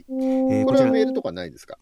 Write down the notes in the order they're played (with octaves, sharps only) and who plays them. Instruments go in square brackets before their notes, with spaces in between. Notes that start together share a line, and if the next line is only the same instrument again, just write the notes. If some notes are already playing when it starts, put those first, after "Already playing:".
[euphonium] C4